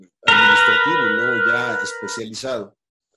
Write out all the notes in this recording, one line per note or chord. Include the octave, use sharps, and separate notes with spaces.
A#4 B4